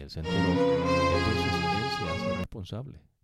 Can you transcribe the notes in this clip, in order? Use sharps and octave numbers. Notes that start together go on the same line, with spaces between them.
F2 C#3 F3 A#4
B4
C5
G#4
A#2 F#3 C#5